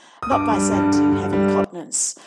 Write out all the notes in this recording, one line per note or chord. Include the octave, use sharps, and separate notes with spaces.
D#6
G2 D6
G3
G2
D3
G2
G3